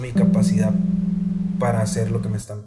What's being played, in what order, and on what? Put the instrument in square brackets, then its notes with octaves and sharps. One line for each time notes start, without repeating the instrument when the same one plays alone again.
[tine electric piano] F3 G3